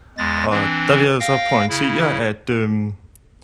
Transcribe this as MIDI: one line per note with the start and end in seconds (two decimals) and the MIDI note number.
0.18 0.45 40
0.18 0.45 56
0.18 0.45 93
0.18 0.45 94
0.51 1.03 52
0.51 1.03 60
0.51 1.03 62
1.20 1.65 77
1.20 1.65 79
1.20 1.65 94
1.69 2.18 49
1.69 2.18 64